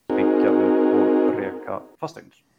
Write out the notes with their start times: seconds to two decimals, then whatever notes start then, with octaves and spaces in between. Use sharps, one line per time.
0.10 C4 D#4 F#4 G#4 A#4